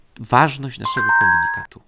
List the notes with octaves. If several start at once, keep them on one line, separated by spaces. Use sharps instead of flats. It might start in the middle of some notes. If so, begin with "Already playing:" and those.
C6
G6
A#5
G#6